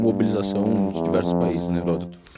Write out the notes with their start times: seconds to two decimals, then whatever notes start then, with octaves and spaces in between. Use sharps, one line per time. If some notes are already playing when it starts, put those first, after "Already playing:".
Already playing: G2
0.92 E2
1.22 F2
1.52 F2